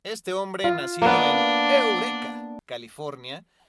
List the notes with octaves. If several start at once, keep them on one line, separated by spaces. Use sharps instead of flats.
F4
A#3 B3 D4